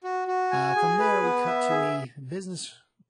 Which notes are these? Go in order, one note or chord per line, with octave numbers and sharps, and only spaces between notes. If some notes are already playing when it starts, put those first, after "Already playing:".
F#4
F#4
G#5
G#4
B4
B3
E5
G#4